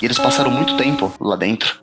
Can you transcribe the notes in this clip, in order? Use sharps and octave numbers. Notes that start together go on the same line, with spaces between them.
C#4 E6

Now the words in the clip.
E eles passaram muito tempo lá dentro.